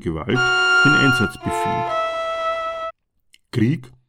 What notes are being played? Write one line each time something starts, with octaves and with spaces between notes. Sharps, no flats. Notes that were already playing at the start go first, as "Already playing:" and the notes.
F#4 F6
F4 A4
E5